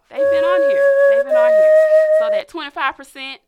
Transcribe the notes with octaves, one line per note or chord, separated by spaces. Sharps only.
C#5
D#5